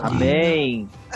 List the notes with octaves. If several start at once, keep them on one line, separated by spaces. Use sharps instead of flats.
D3
B2
F2
F3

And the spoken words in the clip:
Amém.